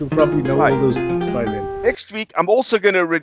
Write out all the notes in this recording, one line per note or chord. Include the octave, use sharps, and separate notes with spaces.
D#3
F4 G#4
G#2
F4 G#4
G#2
G#3 G4 A#4
C3
F4 G#4
F3
G4
G#3
G4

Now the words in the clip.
We'll probably know right. all those leaks by then. Next week, I'm also going to